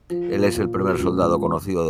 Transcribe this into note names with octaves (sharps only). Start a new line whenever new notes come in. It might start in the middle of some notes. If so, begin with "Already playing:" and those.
F3
A#2
A#2
B2
C#2
C#2